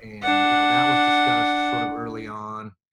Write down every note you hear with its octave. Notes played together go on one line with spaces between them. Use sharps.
D4 F#5